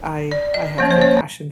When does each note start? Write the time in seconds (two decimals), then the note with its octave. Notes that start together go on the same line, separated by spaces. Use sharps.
0.31 D5
0.54 D#5
0.78 F3 A#3 C#4 C#5
0.91 C5
1.02 C#5